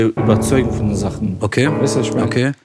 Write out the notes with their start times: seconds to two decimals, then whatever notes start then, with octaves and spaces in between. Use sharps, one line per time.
0.17 G1 D2 A2 C#3 F#4 G5
1.65 A2 D3 G#3 B4 A#5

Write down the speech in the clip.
überzeugen von den Sachen. okay, Weißt du, was ich meine? okay.